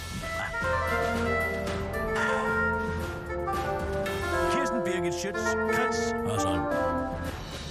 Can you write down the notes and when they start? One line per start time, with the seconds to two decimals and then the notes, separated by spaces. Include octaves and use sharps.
0.23 E5
0.53 A#4
0.63 C5
0.72 D5
0.82 E5
0.91 A#3 F5
1.08 F5
1.25 G3 E5
1.93 A3 D5
2.07 A4
2.17 A#4
2.27 A3 C5
2.44 A#4
2.96 F3
3.29 F3 A4
3.47 G4
3.64 G3 D4
4.22 F4
4.32 F3 E4
4.65 F3
5.34 A3 F4
5.45 A#4
5.68 A#3 A4
6.36 D4 G4
6.53 F4
6.70 C4 E4